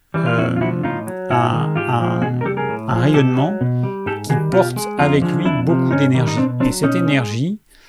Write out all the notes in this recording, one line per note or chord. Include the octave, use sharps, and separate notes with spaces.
E3 G3
F4
F2 E4 F#4
F4
D3 F3 E4 F#4
A2 D#4 F4
F#3
G#2 E4 F#4
D#3 G#3
G#2 F4 G4
F3 G#3
B2 F#4 G#4
A#4
G3 G4 A4
G#4 A#4
A2
F3 G#3
B2 G4 A4
F#3
B2
G3
G#2 G4 A4
D#3 G3 F#4 G#4
B2 F4 G4
G#3
F2 D#4 F4
D3 F3 G#3
F2 D4 E4
C3 F3
G#2 C#4 D#4
D#3 G3
D#4
B2 C4 D4
F#3 C4 D4
B2 C#4 D#4
G#3